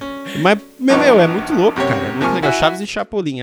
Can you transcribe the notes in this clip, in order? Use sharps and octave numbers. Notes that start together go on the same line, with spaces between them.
C#4
A#1 G2 F3 B3 D#4 C#6
F#2 C3 G4 C#5
C3 F3 A#3 G#5 C#6 F6
E4 F#4 E5 G#5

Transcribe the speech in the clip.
Mas, meu, é muito louco, cara. É muito legal. Chaves e Chapolin.